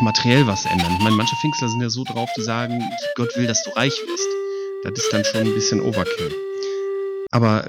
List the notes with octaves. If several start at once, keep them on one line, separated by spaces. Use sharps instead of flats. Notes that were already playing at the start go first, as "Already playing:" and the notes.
Already playing: A5
A#5
A5
A5
G5
A#5
A5
A#5
C#6
A#5
G5
G5
F5
A4
F5
E5
F5
G5
F5
D5
A#4
C#5
D5
E5
D5
C#5
A#4
A4
F4
G4
A#4
A4
D5
C#5
C#5
G4
C#5
A#4
A4
G4